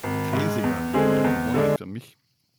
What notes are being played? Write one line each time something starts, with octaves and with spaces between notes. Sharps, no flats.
G#1
G#2 G#3
E2
D3 G#3 C4 G#4
E2
D3 G#3 D4